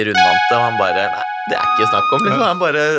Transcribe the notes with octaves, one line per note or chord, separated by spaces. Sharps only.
F#5 G#5
D#6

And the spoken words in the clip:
i rundvantet, og han bare Nei, det er ikke snakk om, liksom. Han bare